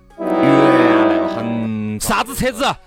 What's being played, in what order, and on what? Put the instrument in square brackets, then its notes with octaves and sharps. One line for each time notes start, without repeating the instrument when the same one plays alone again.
[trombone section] F#3 G3 B3 D#4 E4